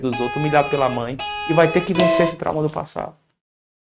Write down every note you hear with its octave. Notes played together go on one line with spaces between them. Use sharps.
G#4
G#4
E4 B4 C5 E5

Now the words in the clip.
dos outros, humilhado pela mãe, e vai ter que vencer esse trauma do passado.